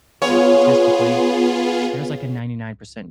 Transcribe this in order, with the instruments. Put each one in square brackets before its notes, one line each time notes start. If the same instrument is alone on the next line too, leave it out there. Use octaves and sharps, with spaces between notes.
[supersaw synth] B3 F4 G#4 [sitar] C#5